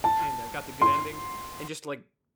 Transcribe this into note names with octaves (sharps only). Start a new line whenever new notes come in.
A5
C6